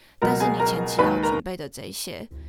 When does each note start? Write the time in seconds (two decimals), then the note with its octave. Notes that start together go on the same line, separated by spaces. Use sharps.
0.22 C#2 B2 F#3 A#4 A#5
0.40 G#4 G#5
0.60 A#4 A#5
0.99 D#2 D#3 G#3 B4 B5
1.23 A#4 A#5